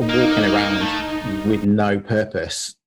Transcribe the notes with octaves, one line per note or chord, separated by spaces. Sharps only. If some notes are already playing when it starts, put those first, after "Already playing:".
Already playing: D#4
A#3
A3 D#4